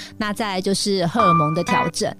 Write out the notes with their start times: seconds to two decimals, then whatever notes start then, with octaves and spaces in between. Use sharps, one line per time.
1.19 D6
1.68 B3 B4